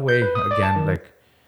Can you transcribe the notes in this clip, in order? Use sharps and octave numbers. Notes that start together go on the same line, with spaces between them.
G6
B4
D#6
D5
A5
D#3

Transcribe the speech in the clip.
way, again, like,